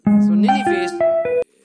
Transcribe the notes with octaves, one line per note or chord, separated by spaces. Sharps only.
G#3
G5
F4
E5
B4